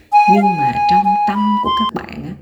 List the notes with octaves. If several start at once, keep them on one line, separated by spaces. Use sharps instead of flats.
G#5
F5
G#5
G#5
G#5
B5
C6